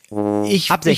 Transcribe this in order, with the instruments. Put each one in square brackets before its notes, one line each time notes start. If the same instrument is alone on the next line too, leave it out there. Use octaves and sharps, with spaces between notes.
[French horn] G#2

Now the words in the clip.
Ich, Ab 60.